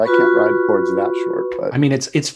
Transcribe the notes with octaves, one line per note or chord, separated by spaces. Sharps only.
F4 F#4 B4 B5 C#6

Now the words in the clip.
I can't ride boards that short, but I mean, it's it's.